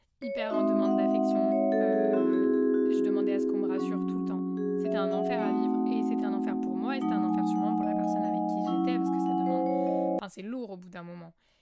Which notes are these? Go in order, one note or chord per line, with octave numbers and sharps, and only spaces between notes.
C#5
D#5
G#3 C4 D#4 F#4 E5
F#5
E5
F#5
E5
C#5
A4
G#4
G#4
C4 E4 F#4
F#4
G#4
G#4
F#4
F#3 C#4 F#4
G#4
E5
F#5
A3 C4 D#4 F#4
F#3 A3 D#4 F#5
G#5
F#5
D#5
G#5
F#5
F#3 C#4 E4 F#5
F#5
G#5
F#5
C5
C#5
D#5